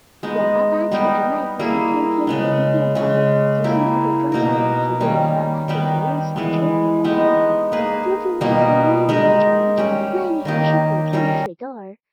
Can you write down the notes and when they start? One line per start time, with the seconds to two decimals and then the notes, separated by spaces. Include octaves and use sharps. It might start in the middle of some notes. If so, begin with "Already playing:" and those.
0.23 G#3 B3 D#4
0.92 G3 B3 D#4 G4
1.59 G3 A#3 E4 G#4
2.27 C#3 G#3 B3
2.95 C#3 G#3 C#4
3.64 A#3 E4 G4
4.32 B2 A#3 D#4 A#4
5.00 D#3 G3 A#3 C#4
5.68 D#3 G3 B3 G4
6.36 E3 G#3 B3
7.04 G#3 B3 D#4 G4
7.72 A#3 D#4 G#4 B4
8.41 B2 G3 A#3 D#4
9.09 G#3 D#4 G4 A#4
9.78 G3 C#4 G4
10.45 D#3 A#3 D#4 G4
11.13 G3 C#4 G4 A#4